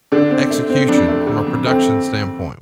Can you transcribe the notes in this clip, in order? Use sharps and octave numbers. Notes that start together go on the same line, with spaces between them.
D3 D4
C4
A3
C4
F2 D4
A3
D3
F2
A3 C4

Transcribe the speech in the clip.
execution from a production standpoint.